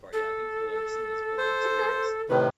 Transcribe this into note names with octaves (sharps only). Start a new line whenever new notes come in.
A4
C5
A2 C3 D#3 B4